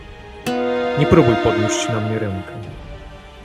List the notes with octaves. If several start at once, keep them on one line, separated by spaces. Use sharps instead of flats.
B3 D#4 F4 F5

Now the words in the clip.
Nie próbuj podnieść na mnie rękę.